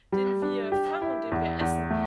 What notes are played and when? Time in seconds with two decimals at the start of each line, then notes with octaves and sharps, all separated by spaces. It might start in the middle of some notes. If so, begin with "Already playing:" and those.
0.12 G3
0.42 D4
0.72 G4
1.02 E4
1.32 E2
1.61 E2
1.91 A3